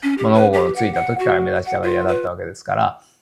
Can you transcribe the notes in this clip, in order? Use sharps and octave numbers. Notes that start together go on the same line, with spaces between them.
C#4
G4
B4
G4
F#5
F#5
F#4
F#5
F4
B4